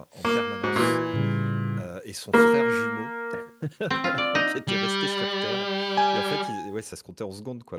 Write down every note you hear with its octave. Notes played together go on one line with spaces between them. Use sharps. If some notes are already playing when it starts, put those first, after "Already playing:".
A#3
G#2 F#4
A#2 E3
A2 C#3 G3
A#3
C4
F4
D5
D#4
G3
G#5